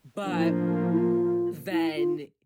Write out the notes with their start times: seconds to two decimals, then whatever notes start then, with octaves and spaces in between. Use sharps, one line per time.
0.24 A2 F3 A#3 D4
0.38 E4
0.50 D4
0.91 E4
0.98 F4
1.71 E4
1.96 F4